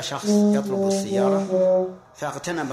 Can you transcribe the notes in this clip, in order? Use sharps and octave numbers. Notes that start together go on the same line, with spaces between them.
G#3
G3
G3
F#3